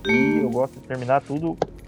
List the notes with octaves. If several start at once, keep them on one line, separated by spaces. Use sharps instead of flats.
A3 A#3 G4